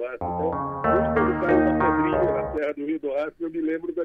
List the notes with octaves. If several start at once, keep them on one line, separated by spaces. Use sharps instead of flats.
F2
C#3
D#2 A3
D#3 A#3
D#2 D#4
D#3
C#2